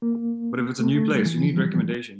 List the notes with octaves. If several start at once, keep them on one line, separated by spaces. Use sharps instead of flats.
A#3
A3
A3
G3
E3
F3
G3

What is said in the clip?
But if it's a new place, you need recommendation.